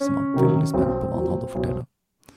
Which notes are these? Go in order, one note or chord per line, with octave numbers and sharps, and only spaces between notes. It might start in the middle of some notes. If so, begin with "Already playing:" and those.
Already playing: C#4
C3 D#3 F#3
B1 C4
A#2 F#3
B1